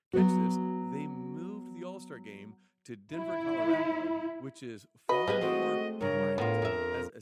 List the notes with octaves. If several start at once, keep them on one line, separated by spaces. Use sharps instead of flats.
F#3 B3 F#4
E4
F#4 B4 D#5
F3 B3 G4 G#4 B4
G#3 A3 C4 F#4
G2 C#3 A#4 C#5
A2 B3 F4 A#4
F2 E5